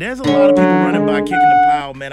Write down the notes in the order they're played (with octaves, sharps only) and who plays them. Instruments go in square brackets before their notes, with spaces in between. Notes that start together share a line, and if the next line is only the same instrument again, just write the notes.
[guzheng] D3 C#4
[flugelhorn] F#3
G#3
F#5